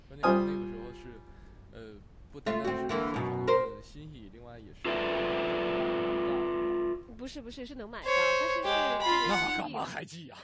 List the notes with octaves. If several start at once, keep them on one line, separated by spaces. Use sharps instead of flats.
G3 F4 C5 G#5 D#6 F6
A3 F4
C4 F#4
D3 E3 A#3
F#2 B2
A#4 C5
F4 A4 B4 D5 E5
C5 C#5
G#3 G4
F4 B5
F#5